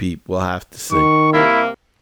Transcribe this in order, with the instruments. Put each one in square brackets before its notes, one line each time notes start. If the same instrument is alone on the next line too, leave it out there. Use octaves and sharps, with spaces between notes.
[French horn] D#3 [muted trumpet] C#6
[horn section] C3 G3 A#3 [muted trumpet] E4